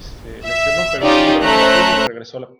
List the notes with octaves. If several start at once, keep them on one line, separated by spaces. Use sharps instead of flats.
E5
C#4 D#4 F4 G4 D5
A3 C#4 C5 E5 A#5 F#6